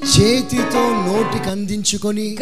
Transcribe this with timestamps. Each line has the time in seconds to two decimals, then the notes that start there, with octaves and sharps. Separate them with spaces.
0.02 F#3 C#4
0.57 C#4 D#4 A4 B4 C#5
0.73 F4 G#4 A4 C5 F5 G5
1.13 C#3 E3 G3 A3 B3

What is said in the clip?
చేతితో నోటికి అందించుకొని